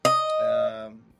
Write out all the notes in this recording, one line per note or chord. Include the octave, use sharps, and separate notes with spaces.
D#5